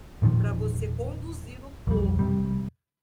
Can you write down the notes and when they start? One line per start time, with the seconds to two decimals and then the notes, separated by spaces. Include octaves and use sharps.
0.22 E1 A#2 D#3 F3
1.87 B1 F2 G3
2.19 C3 G3